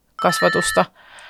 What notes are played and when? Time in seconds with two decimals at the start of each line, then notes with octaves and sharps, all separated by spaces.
0.19 E6
0.29 A6
0.40 A#6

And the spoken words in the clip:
kasvatusta,